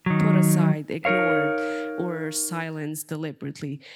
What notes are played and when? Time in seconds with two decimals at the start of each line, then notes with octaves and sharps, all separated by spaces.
0.06 D#3 F#3
1.05 D#4 A#4 C#5 F5